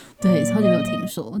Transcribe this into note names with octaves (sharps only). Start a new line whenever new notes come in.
A#2 F#3 D5
D#5